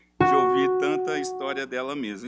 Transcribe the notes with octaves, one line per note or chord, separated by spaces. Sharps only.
F#4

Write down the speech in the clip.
De ouvir tanta história dela mesma.